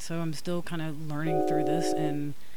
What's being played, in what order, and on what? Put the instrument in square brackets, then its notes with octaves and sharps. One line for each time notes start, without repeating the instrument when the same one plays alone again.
[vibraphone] D#4 F#4 G#4 C5 D5 F#5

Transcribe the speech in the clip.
So I'm still kind of learning through this and,